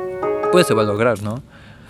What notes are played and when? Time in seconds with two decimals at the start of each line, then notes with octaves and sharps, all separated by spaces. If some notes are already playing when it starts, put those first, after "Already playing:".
Already playing: F#3 F#4
0.22 D#4 G#4 C#5
0.43 G#4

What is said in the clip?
pues se va a lograr, ¿no?